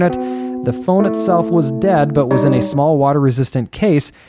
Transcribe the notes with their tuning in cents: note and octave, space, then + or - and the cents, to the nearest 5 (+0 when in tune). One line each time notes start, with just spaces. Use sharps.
B3 +45 F#4 +0
A3 +0 E4 +0
G3 +0 D#4 +0 C#5 +30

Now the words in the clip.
it. The phone itself was dead, but was in a small water-resistant case.